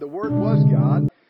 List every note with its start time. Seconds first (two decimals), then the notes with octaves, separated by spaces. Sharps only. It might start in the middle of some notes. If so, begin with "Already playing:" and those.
0.23 D4
0.30 B2
0.37 G#3
0.44 C3
0.50 D3